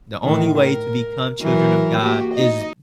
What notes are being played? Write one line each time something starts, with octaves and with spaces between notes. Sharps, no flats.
A2 D#3
A#4
E3 F#3 A#4
A#3 F#4 G4
D#4 D#5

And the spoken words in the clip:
The only way to become children of God is